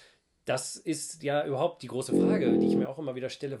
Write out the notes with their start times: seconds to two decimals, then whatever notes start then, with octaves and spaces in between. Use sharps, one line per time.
2.11 F#1
2.45 E1